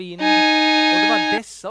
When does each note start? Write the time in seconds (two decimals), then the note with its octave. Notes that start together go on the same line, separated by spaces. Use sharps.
0.21 D#4 G#5